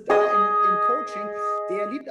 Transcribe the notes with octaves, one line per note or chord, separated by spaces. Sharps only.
G#4 D#5